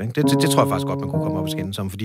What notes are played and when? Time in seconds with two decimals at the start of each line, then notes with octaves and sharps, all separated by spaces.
0.23 C#3
1.13 D#3